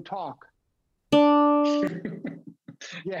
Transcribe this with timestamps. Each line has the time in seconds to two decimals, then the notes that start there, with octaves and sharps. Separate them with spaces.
1.12 D4